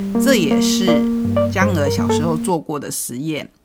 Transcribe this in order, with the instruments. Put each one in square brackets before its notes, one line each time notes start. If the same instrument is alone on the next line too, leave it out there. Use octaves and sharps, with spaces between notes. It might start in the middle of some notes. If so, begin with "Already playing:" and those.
Already playing: [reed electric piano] G3
A#3
A#3
A#3 D5
G2
D5
G2 C5
A#4
A#3
A4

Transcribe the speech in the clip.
这也是江娥小时候做过的实验。